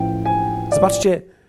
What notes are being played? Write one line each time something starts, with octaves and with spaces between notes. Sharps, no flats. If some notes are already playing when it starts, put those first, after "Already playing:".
Already playing: A1 A2 F3 G5
G#5
D5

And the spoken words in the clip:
Zobaczcie,